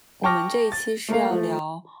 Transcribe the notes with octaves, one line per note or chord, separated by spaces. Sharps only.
G5 A5 C#6 D6 F6 A#6
A6
A3 A#3 A#4 F5
F3 A3